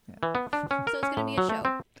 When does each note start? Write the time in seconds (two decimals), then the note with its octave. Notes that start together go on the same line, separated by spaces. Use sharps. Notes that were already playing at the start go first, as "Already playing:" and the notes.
0.23 E3
0.35 B3
0.53 D4
0.71 C#4
0.87 A#4
1.03 C#4
1.17 A2
1.38 F#3
1.50 A3
1.65 C4